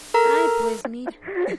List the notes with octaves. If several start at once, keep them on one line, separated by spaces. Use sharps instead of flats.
A4 A#4 A#5